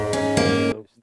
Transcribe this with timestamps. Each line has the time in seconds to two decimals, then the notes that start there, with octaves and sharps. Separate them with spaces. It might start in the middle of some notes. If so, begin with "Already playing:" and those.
Already playing: G#2
0.13 C#4
0.37 A#3